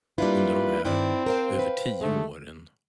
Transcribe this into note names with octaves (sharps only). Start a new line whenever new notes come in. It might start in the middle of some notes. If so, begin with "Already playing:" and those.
G3 A#3 D4 E4 F4 B4
G2 D#3 C4 E4 D5
A#4 C5 F5 G5
B4
D3 G#3 A3